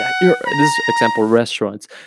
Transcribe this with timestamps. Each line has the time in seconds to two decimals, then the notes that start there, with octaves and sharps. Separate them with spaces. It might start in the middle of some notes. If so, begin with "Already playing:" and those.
Already playing: F#5
0.47 A#5